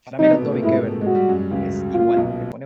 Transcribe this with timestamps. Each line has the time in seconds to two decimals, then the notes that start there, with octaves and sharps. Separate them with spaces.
0.19 C3 C4 D#4
0.29 B2 B3
0.41 A2 A3
0.52 A#2 A#3
0.62 G#2 G#3 E4
0.88 A3
1.01 G#3
1.06 F#4
1.15 G3
1.29 F#2 F#3
1.50 C#2 C#3
1.94 A#2 F4
2.11 A#2
2.16 B1 B2